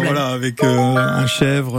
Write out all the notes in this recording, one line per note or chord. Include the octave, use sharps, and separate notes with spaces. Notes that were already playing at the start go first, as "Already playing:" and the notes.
A#6
A4 D#5 A#5
G5
D#5 D6 F6 G6